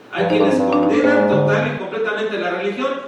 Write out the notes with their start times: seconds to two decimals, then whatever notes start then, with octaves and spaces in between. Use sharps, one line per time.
0.18 G2 F3
0.30 G#2 D#4
0.39 G2 D4
0.49 G#2 C4
0.59 G2
0.72 D4
0.83 D#4
0.94 D4
1.03 G#2 A#3
1.17 G#3
1.32 D3